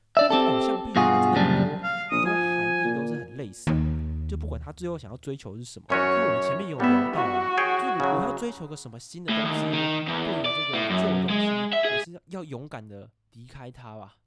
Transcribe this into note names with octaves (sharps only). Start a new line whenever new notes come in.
D4 D5 E5
C4 G4 A4
G2 B2 F4 F#4 G#4
F#2 A#2 C#3 F3 G3 D4
F5
A#1 D#6
F3 G#5
A#2
D#2
F#2 C#4 F#4 C#5
G3 B3 E5
F#4
G#4 C#5 G5
C#3 F#3
A2
D#2
D#3
E2
D5
A2
F#2
G#3
E5
G#4